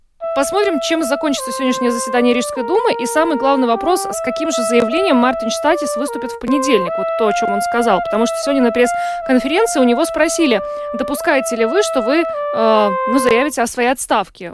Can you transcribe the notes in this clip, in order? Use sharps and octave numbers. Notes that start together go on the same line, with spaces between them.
E5
E5
E5
C5
D5
A#4
G4
E5
E5
E5
E5
D5
A#4
C5
E5
F5
E5
E5
F5
E5
F5
E5
D5
E5
E5
D5
C5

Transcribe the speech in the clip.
Посмотрим, чем закончится сегодняшнее заседание Рижской думы. И самый главный вопрос, с каким же заявлением Мартин Штатис выступит в понедельник. Вот то, о чем он сказал. Потому что сегодня на пресс-конференции у него спросили, допускаете ли вы, что вы э, ну, заявите о своей отставке.